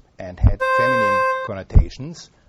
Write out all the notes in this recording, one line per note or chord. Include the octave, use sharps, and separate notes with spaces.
C5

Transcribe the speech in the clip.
and had feminine connotations,